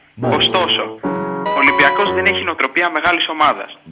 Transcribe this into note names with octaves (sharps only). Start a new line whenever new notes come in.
C2 A#2 G4
A2
C#3 E3 F#3 C#4
G#3 B5
F#3 C#6
F#2 F#3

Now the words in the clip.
Μάλιστα. Ωστόσο, ο Ολυμπιακός δεν έχει νοοτροπία μεγάλης ομάδας.